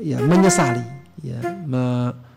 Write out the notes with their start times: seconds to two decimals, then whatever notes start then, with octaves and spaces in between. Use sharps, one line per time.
0.18 G#4
0.33 E4
0.43 F4
1.42 F4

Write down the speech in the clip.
ya menyesali, ya, me,